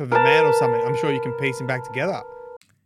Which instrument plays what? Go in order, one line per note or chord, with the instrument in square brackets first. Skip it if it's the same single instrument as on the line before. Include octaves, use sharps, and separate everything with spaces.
[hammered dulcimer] A#4 B4 A5